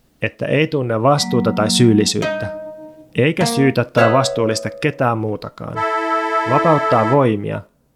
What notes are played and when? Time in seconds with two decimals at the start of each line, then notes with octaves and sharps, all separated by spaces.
1.18 F#3 A#3
2.22 D#4
3.41 A#3
3.97 B4 C#5 D#5 E5 F#5
5.75 E4 A4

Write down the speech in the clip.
että ei tunne vastuuta tai syyllisyyttä, eikä syytä tai vastuullista ketään muutakaan. Vapauttaa voimia–